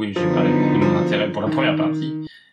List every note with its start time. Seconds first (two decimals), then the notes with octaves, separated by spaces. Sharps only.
0.16 F#2 D3 F3 F#3 B3 D#4
0.82 F3
1.47 D#3
1.80 D#3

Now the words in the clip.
oui, j'ai parlé beaucoup de mon intérêt pour la première partie.